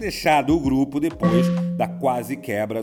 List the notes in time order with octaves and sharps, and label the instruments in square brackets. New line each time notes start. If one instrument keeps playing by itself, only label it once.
[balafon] F3